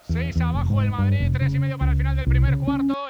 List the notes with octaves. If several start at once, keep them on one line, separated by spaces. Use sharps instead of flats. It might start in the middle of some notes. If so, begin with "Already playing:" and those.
E2
E2
F1
G#2
G2
F1
C#3
C#2
C2
C#3
C#4